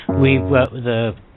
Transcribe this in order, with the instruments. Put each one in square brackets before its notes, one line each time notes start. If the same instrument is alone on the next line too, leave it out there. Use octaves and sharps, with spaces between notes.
[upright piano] F#2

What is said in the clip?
We work with a